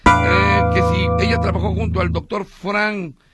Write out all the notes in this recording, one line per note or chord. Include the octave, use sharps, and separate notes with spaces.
E2 A2 D4 B4 F5 D6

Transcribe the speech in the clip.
eh, que si ella trabajó junto al doctor Fran,